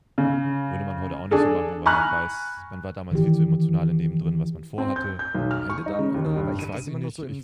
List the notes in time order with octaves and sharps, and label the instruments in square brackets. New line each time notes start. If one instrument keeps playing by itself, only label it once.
[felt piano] C#3
D4 G#4 A4
G#5 A#5 B5 C#6 F6 F#6
[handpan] D#3 E3 G4
[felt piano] C4
G6
G6
B1
F6
C#6
D#4
C#3
D#2
G2
D#7